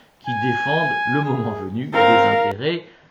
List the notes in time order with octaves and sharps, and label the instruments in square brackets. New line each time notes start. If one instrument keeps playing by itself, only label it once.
[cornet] G#5
G#4
[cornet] C4 [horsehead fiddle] A#4 F5